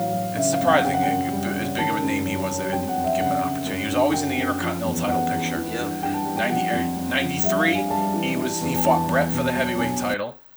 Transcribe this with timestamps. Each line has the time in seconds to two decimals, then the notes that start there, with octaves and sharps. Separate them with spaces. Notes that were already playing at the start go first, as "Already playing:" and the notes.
Already playing: A2 E3 F#3 F5
0.13 F#3
0.37 C#3 E5
0.53 F5
0.61 F2
0.68 F#5
0.84 C#3 G5
0.94 F#5
1.03 F#2 G5
1.32 G3
1.55 C#3
1.78 D#3 A5
2.02 F#2
2.25 F#3
2.50 F#3
2.72 F2 G5
2.88 F#5
2.96 F2
3.04 E5
3.20 C#3 F#5
3.43 C#3
3.67 F#2
3.90 D3
4.13 F#2 G5
4.38 F#2
4.61 F3
4.84 E2
5.08 E2 F#5
5.32 E2
5.55 E3
5.78 G2
6.02 G2 G5
6.14 A5
6.25 G3
6.37 G5
6.49 F3 F#5
6.73 F2
6.96 F2
7.20 F3
7.44 G3 E5
7.59 F5
7.66 G2
7.75 G#5
7.90 G3 A5
8.14 E3
8.38 E3
8.61 E2
8.76 G#5
8.85 E3 A5
9.09 E2
9.32 B2
9.55 F#3
9.79 B2 G#5